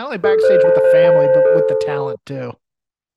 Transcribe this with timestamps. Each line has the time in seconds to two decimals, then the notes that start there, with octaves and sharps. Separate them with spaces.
0.24 A4
0.43 C5
0.64 A5
0.84 C5
1.04 A5
1.25 C5
1.45 A4